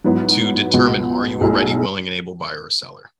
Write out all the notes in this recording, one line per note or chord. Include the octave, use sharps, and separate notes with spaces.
G#2 F#3 B3 E4
C#2 B2 G#3 B3 F#4
B1 B2 A3 E4 G#4